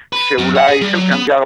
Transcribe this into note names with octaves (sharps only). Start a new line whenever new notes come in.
B4
F#2
F#5
G#4
G3
F#3
B3